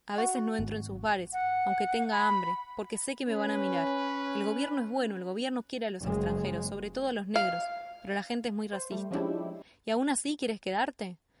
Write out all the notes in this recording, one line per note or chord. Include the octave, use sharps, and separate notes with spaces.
F#4
G#1
F#5
B5
C#4 B4
F#1 G#3
F5
C5
G3 A3
F3 G#3 C#4 D4 E4 G4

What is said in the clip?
A veces no entro en sus bares, aunque tenga hambre, porque sé que me van a mirar. El gobierno es bueno, el gobierno quiere a los extranjeros, sobre todo a los negros, pero la gente es muy racista. ¿Y aún así quieres quedarte?